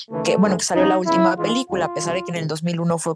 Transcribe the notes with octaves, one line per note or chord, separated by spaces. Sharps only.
D#2 C#3 E3 A3
G2 D3 F3 G#3
F2 C#3 F3 D#4
E2 C#3 F#3 E4
G#2 E3 G#3 F4
F2 D3 G3 F4
C#2 C3 D#3 G3
C#2 C3 E3 G#3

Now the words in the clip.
que bueno, que salió la última película, a pesar de que en el 2001 fue